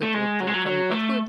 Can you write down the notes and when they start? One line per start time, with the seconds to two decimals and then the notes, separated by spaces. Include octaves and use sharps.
0.03 A3
0.14 G#3
0.40 F#3
0.47 G#3
0.54 F#3
0.66 F#3
0.91 A3